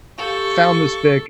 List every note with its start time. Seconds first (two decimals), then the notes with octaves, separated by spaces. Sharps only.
0.18 G4 A4 F5 C#6